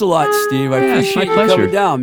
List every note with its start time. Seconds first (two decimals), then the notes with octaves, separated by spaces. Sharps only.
0.20 G#4
0.74 G4
1.28 A4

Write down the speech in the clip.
a lot, Steve. I Yeah, appreciate you coming down,